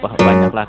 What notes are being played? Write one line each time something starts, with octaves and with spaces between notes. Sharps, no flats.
F#2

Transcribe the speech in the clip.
banyaklah